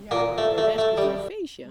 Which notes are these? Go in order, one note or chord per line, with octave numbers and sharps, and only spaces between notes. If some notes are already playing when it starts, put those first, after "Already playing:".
A#2 A#3
A3
A3
A3
G3